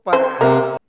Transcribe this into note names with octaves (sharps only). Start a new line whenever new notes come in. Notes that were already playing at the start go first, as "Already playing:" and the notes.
C4 C5
C3 A#3 A#4